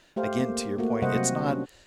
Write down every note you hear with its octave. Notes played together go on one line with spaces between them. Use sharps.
A3 G4 C5 F5
A#3
A3 A#3 F#4
C3 G3 C5 D#5 F#5
F#3 C4 F#4
C#4 D4